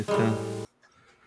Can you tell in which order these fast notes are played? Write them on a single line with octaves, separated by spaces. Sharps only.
G#3 G3 A2